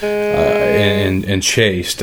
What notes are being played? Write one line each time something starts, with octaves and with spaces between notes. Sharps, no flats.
G#3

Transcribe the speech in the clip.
uh, and, and chased.